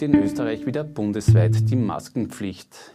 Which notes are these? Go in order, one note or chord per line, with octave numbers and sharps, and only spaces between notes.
D4
A2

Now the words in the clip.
in Österreich wieder bundesweit die Maskenpflicht.